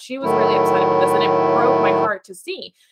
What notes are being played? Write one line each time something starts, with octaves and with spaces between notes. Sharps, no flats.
A2 D#3 F#3 A3 E4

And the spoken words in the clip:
She was really upset about this and it broke my heart to see.